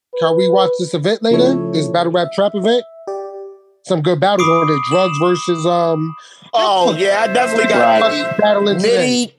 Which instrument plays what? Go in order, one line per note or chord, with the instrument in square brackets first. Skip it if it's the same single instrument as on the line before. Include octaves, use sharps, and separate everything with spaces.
[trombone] B4
[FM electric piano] C#3 F3 A3 E4 A4 C#5
E5
G4 D5
[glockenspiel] B5 D6 D#6 C7 D7
E7 F#7
[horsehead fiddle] C5 E5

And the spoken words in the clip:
Can we watch this event later? This battle rap trap event. Some good battles on there. Drugs versus um Oh yeah, I definitely got Right. Nitty. battling today.